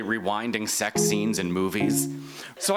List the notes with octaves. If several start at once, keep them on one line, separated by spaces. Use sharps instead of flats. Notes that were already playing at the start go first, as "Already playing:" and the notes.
E3 G#3 F4 G#4
D3 C#4 F4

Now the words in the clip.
rewinding sex scenes in movies. So